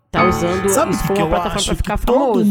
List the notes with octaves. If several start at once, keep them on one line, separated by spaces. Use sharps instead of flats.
D2 A2 D#6 C#7